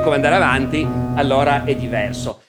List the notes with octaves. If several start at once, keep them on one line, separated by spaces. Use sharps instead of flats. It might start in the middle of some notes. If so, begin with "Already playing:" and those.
Already playing: F1 D#5
E2
F1
B2